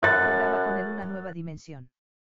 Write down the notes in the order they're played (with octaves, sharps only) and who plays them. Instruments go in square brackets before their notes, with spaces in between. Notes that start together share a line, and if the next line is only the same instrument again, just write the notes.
[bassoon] F#2 [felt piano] F#6 A6